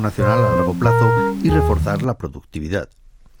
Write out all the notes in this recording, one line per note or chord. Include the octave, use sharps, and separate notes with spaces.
A#2 C5
F3 C4
A#2 A#4
G3 C#4
D#2 G#4
D#3 G3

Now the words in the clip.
nacional a largo plazo y reforzar la productividad.